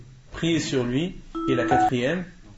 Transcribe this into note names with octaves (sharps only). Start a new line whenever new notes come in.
E4
F#5